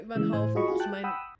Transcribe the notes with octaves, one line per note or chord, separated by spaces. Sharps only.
C#3 E3 G#3 E6
A2 C5 G#5
F4 F#4 G#4 D#5 B5 C#6
F4 F#4 G#4
G5 A5 F#6
F#5 G5 B5 D#6 E6